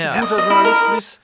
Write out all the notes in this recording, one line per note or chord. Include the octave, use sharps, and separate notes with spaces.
D#5
D#5
E4
A#4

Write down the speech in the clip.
Ja. ein guter Journalist bist,